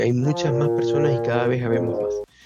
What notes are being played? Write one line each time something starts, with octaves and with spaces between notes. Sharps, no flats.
F3
A#2
F2
A#2
G#2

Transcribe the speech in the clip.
hay muchas más personas y cada vez vemos más.